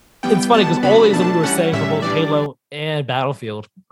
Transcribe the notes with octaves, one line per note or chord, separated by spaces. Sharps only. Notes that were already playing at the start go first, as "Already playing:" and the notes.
E3 G3 B3 G5
B2 G3 B3 A5
C#3 F#3 B3 D4 B5
B2 A3 D4 A5
E3 G3 C#4 F#5
A2 G3 C#4 E5
E3 G3 D4 D5